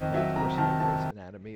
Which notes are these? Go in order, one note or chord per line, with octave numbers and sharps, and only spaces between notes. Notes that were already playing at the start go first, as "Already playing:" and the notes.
Already playing: F2 D#3 D#5
F#3 E5
C3 A#5
D#3 A5
C3 A5